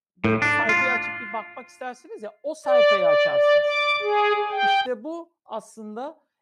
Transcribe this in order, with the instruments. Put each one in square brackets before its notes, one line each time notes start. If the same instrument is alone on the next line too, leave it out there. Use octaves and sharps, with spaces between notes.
[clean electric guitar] A2
D4
F4
[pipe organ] D5
D5
D5
D6
G#4
G5